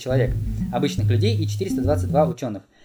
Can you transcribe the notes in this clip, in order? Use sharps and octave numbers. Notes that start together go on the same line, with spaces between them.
B2
G#1
A2
F#3
G#2
C4
F#2
E3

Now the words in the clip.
человек, обычных людей и 422 ученых